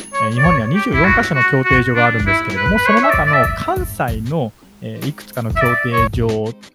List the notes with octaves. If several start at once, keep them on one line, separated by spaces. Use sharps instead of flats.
C#5
D5
C#5
G4
E4
F#4
F#4
F#4
D4
E4
B4
B4
C#5
E5
D5
D5
E5
E5
D5
C#5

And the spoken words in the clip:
えー日本には24カ所の競艇場があるんですけれども、その中の関西の、えーいくつかの競艇場